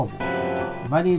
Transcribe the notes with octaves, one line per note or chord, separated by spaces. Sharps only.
F#2 C3 F3 B4